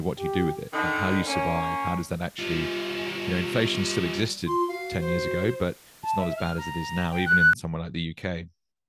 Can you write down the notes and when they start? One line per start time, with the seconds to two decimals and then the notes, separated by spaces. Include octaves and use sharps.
0.18 G4
0.73 D3 D#3
1.26 A#3 C#4
2.39 G3 F4
4.47 F4 C6
4.68 F#4 F5
5.00 C5
6.03 A5
6.17 E5
6.37 F6
6.57 A#5
7.11 G5
7.26 F#6
7.38 F#6